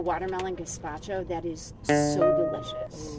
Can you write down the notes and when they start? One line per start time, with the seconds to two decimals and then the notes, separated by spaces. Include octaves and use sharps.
1.89 D3
2.21 D#5